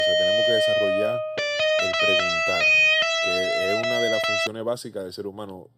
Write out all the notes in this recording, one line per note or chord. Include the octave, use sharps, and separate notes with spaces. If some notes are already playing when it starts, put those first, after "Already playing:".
Already playing: D#5
D5
D#5
E5
E5
D#5
E5
D#5
E5
E5
E5